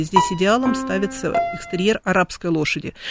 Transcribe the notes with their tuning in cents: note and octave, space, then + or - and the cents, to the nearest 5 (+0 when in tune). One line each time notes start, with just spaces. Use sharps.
B5 -30
C4 +15
F5 -30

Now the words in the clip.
Здесь идеалом ставится экстерьер арабской лошади.